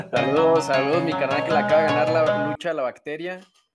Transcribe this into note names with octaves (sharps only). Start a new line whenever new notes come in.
C#3 D#5
F#3
F#3
C#3 C#5
C#3
F#3
B2 C#5
G#3
G#3
B2 C#5
B2
G#3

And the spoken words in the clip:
Saludos, saludos, mi carnal que le acaba de ganar la lucha a la bacteria,